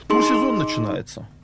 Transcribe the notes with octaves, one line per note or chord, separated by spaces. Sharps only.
D#4 G#4 C6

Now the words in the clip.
Турсезон начинается.